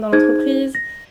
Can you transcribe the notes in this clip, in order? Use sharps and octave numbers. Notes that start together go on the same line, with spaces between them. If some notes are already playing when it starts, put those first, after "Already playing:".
D#4 G#4 C5 G#6
A#6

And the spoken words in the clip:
dans l'entreprise.